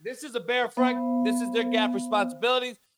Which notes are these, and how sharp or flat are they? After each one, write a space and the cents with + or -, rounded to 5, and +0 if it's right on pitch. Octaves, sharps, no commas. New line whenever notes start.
B3 -5 C5 +0 F5 -40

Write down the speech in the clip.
This is a bear front. This is their gap responsibilities.